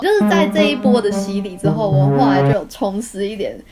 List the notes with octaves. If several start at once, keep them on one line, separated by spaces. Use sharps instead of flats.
G#3
G3
G#3
G#3
G3
D#3
C#3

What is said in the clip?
就是在这一波的洗礼之后，我后来就有重拾一点